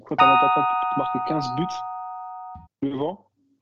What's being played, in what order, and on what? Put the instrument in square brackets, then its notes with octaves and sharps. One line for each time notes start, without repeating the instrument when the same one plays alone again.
[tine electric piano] F#5 A#5 D#6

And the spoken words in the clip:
Quand tu as un attaquant qui peut te marquer 15 buts, devant,